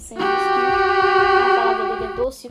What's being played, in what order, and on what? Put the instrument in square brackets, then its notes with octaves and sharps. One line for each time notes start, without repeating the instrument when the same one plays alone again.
[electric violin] F#4 G4